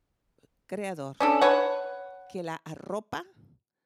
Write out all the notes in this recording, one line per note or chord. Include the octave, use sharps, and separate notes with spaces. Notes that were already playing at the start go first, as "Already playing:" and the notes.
C#4 D4 A4
B4 C#5 F#5